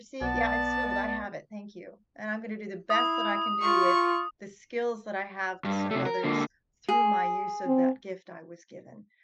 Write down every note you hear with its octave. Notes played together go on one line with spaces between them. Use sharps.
B1 B3 D5 A5
E4 D#6
F4 C#6
G2
C3 A3
A#4
D3 A#3
G#4
C4